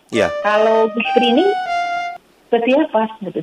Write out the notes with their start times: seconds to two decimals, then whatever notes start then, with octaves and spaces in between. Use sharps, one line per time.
0.14 D5
0.44 D#5
1.06 G5
1.37 F#5
1.68 F5